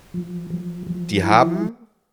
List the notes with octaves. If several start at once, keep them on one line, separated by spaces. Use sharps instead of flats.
F3
F3
F3
E4